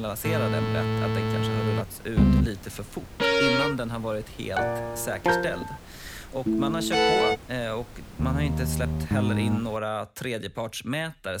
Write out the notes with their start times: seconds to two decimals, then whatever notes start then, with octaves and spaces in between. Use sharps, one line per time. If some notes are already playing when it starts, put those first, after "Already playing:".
0.24 A2
2.17 C#2 C3 G3 B3
3.21 C#4 A#4
4.57 A#2 D5 F#5
5.26 F3 A#4 A5 G6
6.46 A3 E4
6.92 A4 B4 F#5
8.19 D#2
9.11 G#2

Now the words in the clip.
lansera den brett att den kanske har rullats ut lite för fort innan den har varit helt säkerställd. Och man har kört på eh, och man har inte släppt heller in några tredjepartsmätare